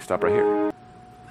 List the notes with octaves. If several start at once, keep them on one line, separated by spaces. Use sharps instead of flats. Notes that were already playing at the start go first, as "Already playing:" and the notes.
G#3 D#4 G#4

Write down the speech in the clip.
Stop right here.